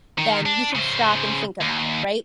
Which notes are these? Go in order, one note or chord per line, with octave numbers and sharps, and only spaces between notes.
D#3
D4
C#3 C5
D#2